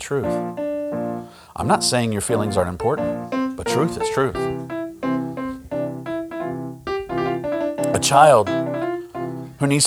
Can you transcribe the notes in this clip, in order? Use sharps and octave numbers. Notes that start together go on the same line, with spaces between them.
A#2 F3 D4
D4
A#2 F3
A#2 F3
A#2 F3 D4
F4
A4
A#2 F3 D4
C4
A#2 F3 A#4
A4
C3 E3 G4
E4
C3 E3 C4
C4
C3 E3 D4
E4
E4
C3 E3 F4
G4
C3 E3 F4
G4
F4
D4
E4
D4
C3 E3 D4
D4
C3 E3 E4
D4
E4
F4
C3 F4
E3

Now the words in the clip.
truth. I'm not saying your feelings aren't important, but truth is truth. A child who needs